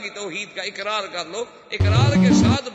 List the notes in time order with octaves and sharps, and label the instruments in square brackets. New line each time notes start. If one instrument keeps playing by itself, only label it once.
[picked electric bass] F#2
G#2 B2
F#3
G3 A#3 D4
F#2 A2 A#3